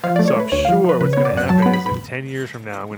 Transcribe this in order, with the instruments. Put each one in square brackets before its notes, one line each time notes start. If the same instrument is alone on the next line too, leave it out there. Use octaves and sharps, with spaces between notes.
[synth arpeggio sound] F3 F5
A3 D5
C#5
A3 B4
D2 C#5
F5
F3
F3 B4
C#3 B4
C#5
B3
D5
F#2 F#5
F#3 A5
B5
B3
B5
B5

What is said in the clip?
so I'm sure what's going to happen is in ten years from now, I'm going